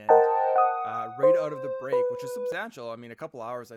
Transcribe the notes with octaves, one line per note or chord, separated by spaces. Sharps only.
A#4 C5 D#5 F#5 G5 A5
F#5 D#6
C5
B4